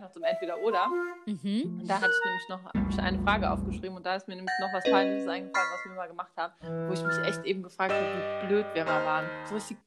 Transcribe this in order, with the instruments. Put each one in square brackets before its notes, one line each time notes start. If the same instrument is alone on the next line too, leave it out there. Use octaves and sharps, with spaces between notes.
[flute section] E5
E5
C6
F4
[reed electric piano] F3 A3
[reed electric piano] A#4 [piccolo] F#6
[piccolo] A#5
[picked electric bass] A#1 E2 G3 A3
[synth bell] F#5 G6 A6 A#6
C#4 B4 D#5
B5 C#6 F6 A6 B6 C7
[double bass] E3
[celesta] F6 A6
[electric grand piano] G2 G4 D5 D#5 E6 E7
D#2 D#4 C5 C6 F6